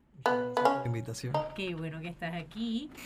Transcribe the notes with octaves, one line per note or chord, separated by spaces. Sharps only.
B3
B3
C#4
D#4